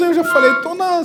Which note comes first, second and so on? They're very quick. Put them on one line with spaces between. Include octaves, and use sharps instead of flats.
E5 F6 C6 C#6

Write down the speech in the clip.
eu já falei, estou na,